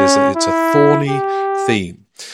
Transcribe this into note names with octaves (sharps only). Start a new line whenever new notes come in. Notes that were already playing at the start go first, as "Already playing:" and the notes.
Already playing: C#4
E4
G4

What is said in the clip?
is a, it's a thorny theme.